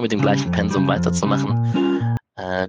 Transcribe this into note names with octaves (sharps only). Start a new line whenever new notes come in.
C#3 G3
F2
G3
C#3
F2
C#3 G3
A#2
G3 C#4 F4 A#4
A#2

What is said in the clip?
mit dem gleichen Pensum weiterzumachen. Äh,